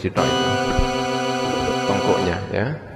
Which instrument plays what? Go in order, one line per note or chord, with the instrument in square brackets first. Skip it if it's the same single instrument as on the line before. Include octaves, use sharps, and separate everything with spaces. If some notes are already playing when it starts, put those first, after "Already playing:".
[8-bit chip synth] C3 B3 F#6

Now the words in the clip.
gitok itu? Tengkuknya ya.